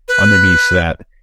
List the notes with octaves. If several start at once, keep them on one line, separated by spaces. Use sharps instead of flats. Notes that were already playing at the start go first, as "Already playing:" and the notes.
B4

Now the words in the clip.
underneath that